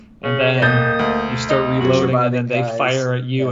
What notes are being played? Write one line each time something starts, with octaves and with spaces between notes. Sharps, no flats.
C#3
D#1 A#3 D#5 G6 A6
D2
D#4
F#2 F#4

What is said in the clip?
and then you start reloading, and then surviving they fire at you, Yeah.